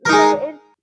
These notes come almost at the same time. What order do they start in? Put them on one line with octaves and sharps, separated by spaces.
A#4 D#4 G#3